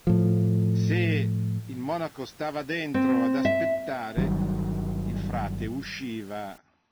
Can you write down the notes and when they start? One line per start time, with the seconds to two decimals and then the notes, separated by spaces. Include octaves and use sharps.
0.07 A2 F3
2.94 C4
3.45 E5
4.17 G1 D#3 F#3 G3